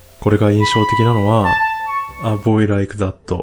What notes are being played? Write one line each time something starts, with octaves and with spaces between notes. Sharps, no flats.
B5
A5
C#6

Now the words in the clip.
これが印象的なのは、A Boy Like That